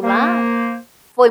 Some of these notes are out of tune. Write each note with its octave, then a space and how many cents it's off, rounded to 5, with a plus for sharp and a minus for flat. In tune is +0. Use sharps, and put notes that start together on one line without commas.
A#3 +0 C5 +0